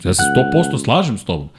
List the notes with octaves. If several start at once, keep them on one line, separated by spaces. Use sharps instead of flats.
C#2 F#5 F#6